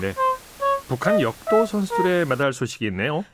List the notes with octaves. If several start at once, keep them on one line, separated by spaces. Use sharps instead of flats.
C5
C#5
D#5
E5
A#4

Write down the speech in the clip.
네. 북한 역도 선수들의 메달 소식이 있네요.